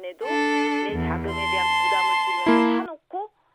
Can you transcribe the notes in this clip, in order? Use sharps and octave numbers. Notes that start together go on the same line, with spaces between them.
D4 A4
E2
A5 C6
A#3 E4